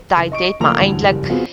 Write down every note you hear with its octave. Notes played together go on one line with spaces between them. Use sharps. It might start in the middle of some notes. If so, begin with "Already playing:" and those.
F#1
D#5 C#6 D7
F#1 F3 A3 A#3 A#5 F7
A1 D2 G2
F#1 G3
B3 C4 F4 F#4 G#4